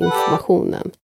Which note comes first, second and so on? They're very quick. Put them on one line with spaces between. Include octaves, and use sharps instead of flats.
F#5 B4 A4 G4 D5